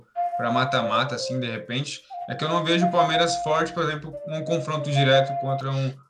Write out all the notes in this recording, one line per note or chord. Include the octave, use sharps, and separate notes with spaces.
F5
F5
C5
D5
C5
G5
F5
D#5
F5
F5
F5
D5
D#5
D#5
D5
F5
F5
F5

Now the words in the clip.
para mata-mata, assim, de repente. É que eu não vejo o Palmeiras forte, por exemplo, num confronto direto contra um,